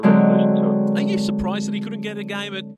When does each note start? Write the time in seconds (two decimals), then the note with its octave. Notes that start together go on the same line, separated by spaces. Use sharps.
0.03 D3 F#3 G#3 C4